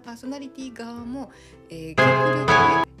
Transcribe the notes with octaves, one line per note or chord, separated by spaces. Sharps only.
C3 G#4 C5 G#5
B3 E4 C#5 G#5